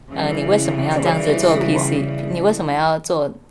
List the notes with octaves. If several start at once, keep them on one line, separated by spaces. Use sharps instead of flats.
C#3 E3 G3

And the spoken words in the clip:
呃你为什么要这样子做 PC，、你为什么要做